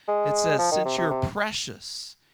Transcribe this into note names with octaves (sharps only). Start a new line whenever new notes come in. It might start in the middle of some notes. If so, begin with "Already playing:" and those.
G#3
F3
D#3
C3
C3
C3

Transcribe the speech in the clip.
it says, Since you're precious